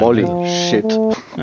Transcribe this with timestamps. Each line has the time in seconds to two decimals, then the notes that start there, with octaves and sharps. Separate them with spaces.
0.22 F3
0.83 A3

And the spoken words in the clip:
Molly, Also. shit.